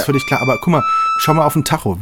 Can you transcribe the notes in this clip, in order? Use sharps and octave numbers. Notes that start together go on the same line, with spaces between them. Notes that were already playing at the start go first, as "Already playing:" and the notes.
D6
E6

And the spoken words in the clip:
ist völlig klar. Aber guck mal, schau mal auf den Tacho.